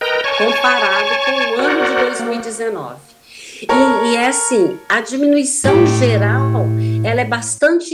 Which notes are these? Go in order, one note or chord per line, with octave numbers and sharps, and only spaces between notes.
A#4 B4 D#5 G5 A#5
C#5 G#5 A5 C#6
F#4 A#4 C5 D5 F#5
A#3
A4 A#4 C#5
A2 G4